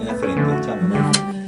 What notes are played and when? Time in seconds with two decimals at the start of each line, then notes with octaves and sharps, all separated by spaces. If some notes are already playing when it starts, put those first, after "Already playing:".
Already playing: A3
0.09 B3
0.22 C#4
0.37 D3 A3
0.51 F#4
0.94 D3 G4
1.09 G4